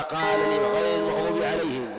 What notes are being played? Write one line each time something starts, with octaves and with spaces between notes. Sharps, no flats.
G#3 B6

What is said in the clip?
قال الإمام غير المغضوب عليهم